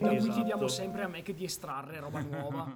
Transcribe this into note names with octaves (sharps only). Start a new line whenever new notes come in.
G#3 A3 C5 F5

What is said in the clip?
da cui Esatto. chiediamo sempre a Mac di estrarre roba nuova.